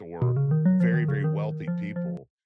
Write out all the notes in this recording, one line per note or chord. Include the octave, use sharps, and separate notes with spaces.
B2
C#3
D#3
F#3
F3
D#3
C#3
D#3
F3
F3